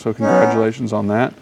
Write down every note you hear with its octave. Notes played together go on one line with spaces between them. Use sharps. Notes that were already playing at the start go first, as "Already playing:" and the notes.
B3 C#4 D#4